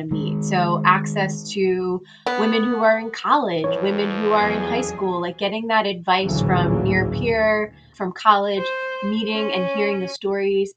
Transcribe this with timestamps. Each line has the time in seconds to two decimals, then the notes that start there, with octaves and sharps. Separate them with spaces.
0.11 D#3 G#3
2.26 B3
3.64 F2 E3 C#5
4.36 E2 F#3 G#4
6.22 A1 D2 A#2 C#3 E3 F#3
8.58 C5
9.33 C#4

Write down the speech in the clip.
to meet. So, access to women who are in college, women who are in high school, like getting that advice from near peer, from college, meeting and hearing the stories